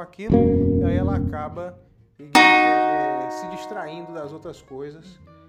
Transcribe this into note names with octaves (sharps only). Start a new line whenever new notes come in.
E1 F#2 A#3
D#4 F#4